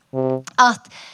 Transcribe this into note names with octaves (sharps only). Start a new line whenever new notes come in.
C3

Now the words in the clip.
at